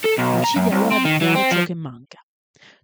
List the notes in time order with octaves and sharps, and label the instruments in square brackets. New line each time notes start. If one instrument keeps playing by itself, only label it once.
[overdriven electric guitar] A4
B1
A#5
F#2
C2
C4
D#3
E3
C4
F3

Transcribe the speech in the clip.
Decide allora di creare ciò che manca.